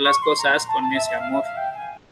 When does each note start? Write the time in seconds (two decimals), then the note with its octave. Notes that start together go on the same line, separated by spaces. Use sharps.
0.04 C#6
0.21 C6
0.38 A#5
0.68 A5
0.81 A5
0.93 E5
1.06 E5
1.18 F5
1.31 E5
1.44 F5
1.56 G5
1.74 G#5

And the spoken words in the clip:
las cosas con ese amor,